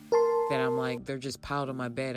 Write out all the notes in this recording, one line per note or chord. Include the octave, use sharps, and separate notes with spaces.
A#4 A5 C6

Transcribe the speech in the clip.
that I'm like, they're just piled on my bed.